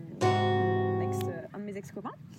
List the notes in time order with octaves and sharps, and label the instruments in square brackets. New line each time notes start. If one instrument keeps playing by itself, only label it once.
[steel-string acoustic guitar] G#2 C3 F#4